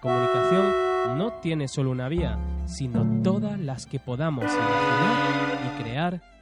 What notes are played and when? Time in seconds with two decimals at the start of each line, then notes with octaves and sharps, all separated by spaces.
0.06 F#4 E5
2.18 C#2 F3
2.94 A#2 D3 F#3 A3
4.41 C#3 B3 D4 B4 F5 D#6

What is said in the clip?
comunicación no tiene solo una vía, sino todas las que podamos imaginar y crear